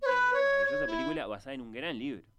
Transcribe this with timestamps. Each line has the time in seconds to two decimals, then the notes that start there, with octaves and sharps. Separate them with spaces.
0.01 C#5
0.06 B4
0.33 C#5
0.66 C#5
0.86 E4